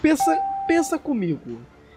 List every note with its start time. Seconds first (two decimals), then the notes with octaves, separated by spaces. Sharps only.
0.20 G5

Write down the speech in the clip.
pensa, pensa comigo.